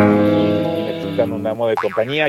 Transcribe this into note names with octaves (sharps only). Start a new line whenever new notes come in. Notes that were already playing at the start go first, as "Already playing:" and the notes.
Already playing: E2 G#2 G#3
E3
E3
G2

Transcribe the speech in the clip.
sí, sí, sí, necesitan un amo de compañía.